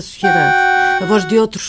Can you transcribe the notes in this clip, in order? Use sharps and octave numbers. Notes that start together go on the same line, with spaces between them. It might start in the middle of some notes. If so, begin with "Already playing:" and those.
F#4 F#5 G5